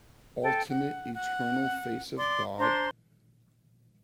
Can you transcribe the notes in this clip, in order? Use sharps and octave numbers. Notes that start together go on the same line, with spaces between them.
A4 G5
F#5
F#5
D5 C6 D6
D4 C5 A#5 C6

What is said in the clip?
ultimate, eternal face of God